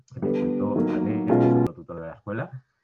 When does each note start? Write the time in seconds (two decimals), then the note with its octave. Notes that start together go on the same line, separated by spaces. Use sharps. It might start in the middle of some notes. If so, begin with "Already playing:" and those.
0.22 D3 G3 B3
0.76 D#3 F#3 A#3
1.29 B2 G#3 C#4 F4